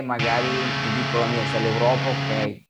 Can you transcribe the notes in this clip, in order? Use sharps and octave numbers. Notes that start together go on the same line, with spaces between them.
C#3 A3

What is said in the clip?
magari, ti dico la mia, c'è l'Europa, ok,